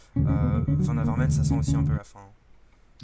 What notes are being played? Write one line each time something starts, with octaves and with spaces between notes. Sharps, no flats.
E1 D2 D3 C#4
C#4
B3
A#3
E1 D2 D3 C#4
F#3
A#3
A#3
E1 D2 D3 B3
C#4
E1 D2 D3 C#4